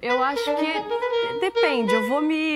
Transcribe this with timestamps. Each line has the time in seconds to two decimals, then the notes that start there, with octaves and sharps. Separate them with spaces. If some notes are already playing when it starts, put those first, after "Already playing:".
0.10 B4
0.36 A#4
0.47 D4
0.58 D#4
0.75 G#4
0.91 A#4
1.02 B4
1.12 A#4
1.56 A#4
1.88 B4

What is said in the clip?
Eu acho que de- depende. Eu vou me,